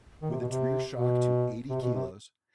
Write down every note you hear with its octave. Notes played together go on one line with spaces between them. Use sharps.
D#3
C3
B2
C3
B2
C3
B2
C3